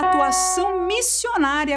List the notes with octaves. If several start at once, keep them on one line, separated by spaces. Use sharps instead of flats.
F#4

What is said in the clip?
atuação missionária